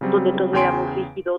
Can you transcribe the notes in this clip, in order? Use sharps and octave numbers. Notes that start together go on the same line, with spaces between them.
C#3 F#3 G3 C4
E2 C#3 G5 G#5 C6 D7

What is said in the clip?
donde todo era muy rígido,